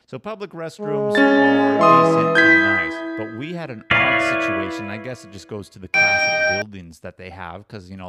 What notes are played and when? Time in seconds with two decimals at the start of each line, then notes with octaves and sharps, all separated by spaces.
0.80 G#3
1.15 C#4 A6
1.79 E3 E5 C6 D#6
2.35 E4 G6 G#6 B6
3.91 E4 B4 C#5 D5 F5
5.94 D#5 G5 D7